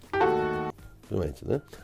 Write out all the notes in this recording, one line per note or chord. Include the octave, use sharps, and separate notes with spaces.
G4
D#2 D#3 A3 F#4 A4